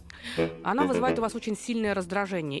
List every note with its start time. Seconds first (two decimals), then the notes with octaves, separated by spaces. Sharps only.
0.38 E2
0.80 F#2
0.93 F2
1.07 E2